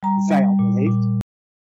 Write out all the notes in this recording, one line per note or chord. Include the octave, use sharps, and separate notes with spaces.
G3 A#5
G3
A#2
A#2